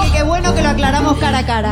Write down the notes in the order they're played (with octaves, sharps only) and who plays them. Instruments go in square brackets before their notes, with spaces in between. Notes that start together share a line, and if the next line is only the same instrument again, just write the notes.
[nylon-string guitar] D#5 F5
G2 G3 D4 A#4
B2 A3 E4 F4
G#3 B3 C4 A4
C#4 D4 E4 G#4 A4 B4
A2 A4